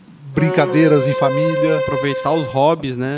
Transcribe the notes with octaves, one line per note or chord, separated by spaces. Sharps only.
F#3
C5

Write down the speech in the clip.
brincadeiras em família Aproveitar os hobbies, né?